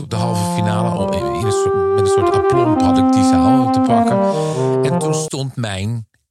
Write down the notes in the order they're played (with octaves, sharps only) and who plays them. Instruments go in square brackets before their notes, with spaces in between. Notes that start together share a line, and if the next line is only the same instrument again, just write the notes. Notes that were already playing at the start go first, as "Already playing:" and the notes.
[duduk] F3
G3
F4
G4
F4
G4
G4
F4
D#4
C4
C4
A#3
A#3
G3
D#3
C3
F3
D#3